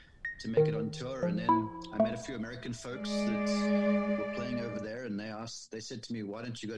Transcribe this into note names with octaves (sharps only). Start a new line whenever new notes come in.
A#6
D#3
F3
E4
A3
G#3 D5